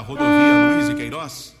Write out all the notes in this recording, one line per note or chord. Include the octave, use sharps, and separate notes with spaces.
D4